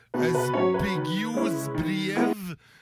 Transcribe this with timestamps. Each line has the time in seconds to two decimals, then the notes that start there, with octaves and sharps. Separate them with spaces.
0.14 B2 B4
0.35 B4
0.54 F#3 C#4 C#5
0.74 B4
0.95 D#3
1.34 G#3 C#4 E4
1.75 D#3
2.16 G#3 B3 E4